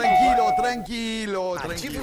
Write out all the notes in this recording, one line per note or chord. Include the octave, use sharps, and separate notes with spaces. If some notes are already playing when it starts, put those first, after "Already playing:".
E5 F#5